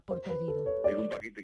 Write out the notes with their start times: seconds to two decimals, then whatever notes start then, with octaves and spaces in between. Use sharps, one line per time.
0.11 C5
0.29 B4
0.48 A4
0.66 C#5
0.84 D5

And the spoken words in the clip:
por perdido. Es un paquete